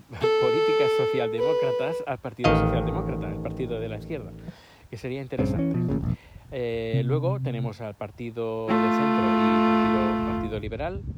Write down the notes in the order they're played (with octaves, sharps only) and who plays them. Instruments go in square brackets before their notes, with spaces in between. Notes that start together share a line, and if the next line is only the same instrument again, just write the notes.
[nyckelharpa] A4
B4
[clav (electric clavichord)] A1 D#3 D#5 F5
[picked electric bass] A#1 G2 C#3 C4
E3 C#4
B2 F3
A1 D#2 A#2 C#3
E1 A#1
[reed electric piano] C3
[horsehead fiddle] A3 F4